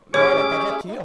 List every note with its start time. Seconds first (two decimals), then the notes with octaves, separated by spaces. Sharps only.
0.14 C#4 E4 G4 G#4 C#5 D6